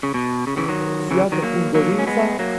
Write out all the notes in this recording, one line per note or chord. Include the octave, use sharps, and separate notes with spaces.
C#3
B2
C#3
C#3 E3
D#3 F#3
C#3 E3
D#3 F#3
F#3 A#3
F#3 A#3
C#4
G#3 B3
F#3 A#3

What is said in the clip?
Și iată cum dorința